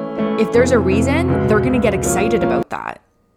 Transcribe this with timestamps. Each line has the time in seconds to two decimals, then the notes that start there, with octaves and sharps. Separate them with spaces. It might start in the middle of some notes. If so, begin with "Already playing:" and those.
Already playing: E3 A3 C#4 E4
0.16 E3 A3 C#4 E4
0.53 F2 C3 E3
0.91 F2 C3 E3
1.28 C#2 B2 G#3
1.67 C#2 B2 G#3
2.03 F3 A#3 C#4 F4
2.41 F3 A#3 C#4 F4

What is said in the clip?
if there's a reason, they're going to get excited about that.